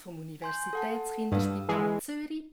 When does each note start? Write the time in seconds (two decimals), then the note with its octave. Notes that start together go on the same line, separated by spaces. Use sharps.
0.42 G#5 C6 G6
0.73 A4 F#5 A5
1.32 G2 F5 D#6 E6
1.69 E3 G#3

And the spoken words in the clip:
vom Universitätskinderspital Zürich